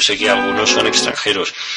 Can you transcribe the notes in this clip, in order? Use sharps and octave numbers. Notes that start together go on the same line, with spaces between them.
B3 G5
D3 G#3 B3 C4 F#4 G#5